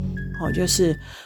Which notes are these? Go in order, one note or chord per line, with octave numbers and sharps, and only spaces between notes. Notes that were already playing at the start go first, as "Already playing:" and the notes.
Already playing: G#1 F#2 C#3 F#3
G#6
G#6
G#1 F#2 C#3 F#3 A6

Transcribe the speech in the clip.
哦，就是